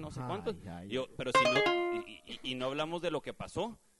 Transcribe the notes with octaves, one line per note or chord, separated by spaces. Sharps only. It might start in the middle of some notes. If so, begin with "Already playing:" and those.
C5
D#5
G#4
F4